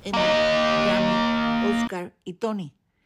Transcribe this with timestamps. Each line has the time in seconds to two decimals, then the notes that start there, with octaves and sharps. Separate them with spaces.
0.13 A#3 D#5